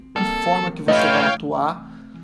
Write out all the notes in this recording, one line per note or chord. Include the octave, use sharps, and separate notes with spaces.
G3 A#3 A4
E3 A3 G4 B4 C#5 D#5 F5 G5